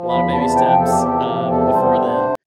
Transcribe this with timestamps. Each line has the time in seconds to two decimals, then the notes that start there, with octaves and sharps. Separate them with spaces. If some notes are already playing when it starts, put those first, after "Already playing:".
Already playing: F3
0.09 E2 B5
0.25 E2
0.33 A5
0.41 C3
0.56 F3 G5
0.72 E2
0.80 A4
0.88 E2 G4
1.04 C3
1.19 F3
1.35 E2
1.51 C3 A4
1.66 G3
1.74 C5
1.82 B3
1.98 D4
2.14 C3